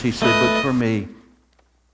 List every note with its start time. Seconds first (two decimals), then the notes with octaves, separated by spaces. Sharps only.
0.22 A3 B4 D#5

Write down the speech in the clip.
He said, But for me,